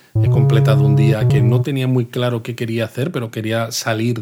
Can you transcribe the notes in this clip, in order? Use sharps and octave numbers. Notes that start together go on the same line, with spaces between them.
A2
B2
C#3
B2
C#3
B2